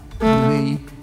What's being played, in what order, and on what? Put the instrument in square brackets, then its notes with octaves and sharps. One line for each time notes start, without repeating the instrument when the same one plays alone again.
[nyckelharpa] A3